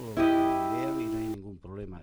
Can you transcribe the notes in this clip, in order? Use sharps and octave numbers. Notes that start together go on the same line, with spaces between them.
E4 G4 D#5